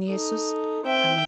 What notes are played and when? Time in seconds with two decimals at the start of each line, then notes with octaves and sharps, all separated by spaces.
0.10 D#4 A4
0.85 C4 E5 G5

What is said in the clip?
Yesus, kami